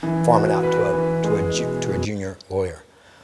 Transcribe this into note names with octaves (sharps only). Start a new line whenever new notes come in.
E3
F#4
B4
E3
G#3
B2
B2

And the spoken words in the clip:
farm it out to a, to a, to a junior lawyer.